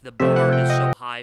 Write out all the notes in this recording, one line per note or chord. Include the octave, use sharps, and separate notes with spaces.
C3 F3 A3 E5
F#5
G5
D#5